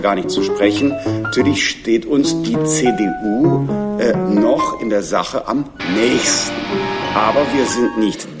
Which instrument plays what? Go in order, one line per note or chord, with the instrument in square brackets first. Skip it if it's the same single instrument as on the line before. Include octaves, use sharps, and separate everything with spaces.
[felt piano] F#3
G3
G#4
G#2
E7
E5
A2
F6
G2
E3
D#3
F#5
C#3
G#3
F#3
D#4
C6
[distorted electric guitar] G2 A#2 [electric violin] F#6
[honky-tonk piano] D4
[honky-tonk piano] C3 G3 G#3 [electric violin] G#5 A#5
[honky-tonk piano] F#1 F#3 F#7
C#6 G6